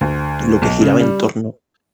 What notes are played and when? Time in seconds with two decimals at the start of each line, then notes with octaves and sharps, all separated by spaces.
0.01 D2
0.62 B1
0.81 C#3
1.00 G3